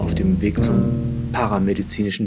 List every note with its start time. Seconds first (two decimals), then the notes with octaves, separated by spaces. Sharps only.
0.01 G#1 E2
0.57 E1 B1 A#2 C#3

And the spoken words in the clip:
auf dem Weg zum paramedizinischen